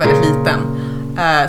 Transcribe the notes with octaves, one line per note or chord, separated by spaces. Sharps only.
A#2 C#3 A#4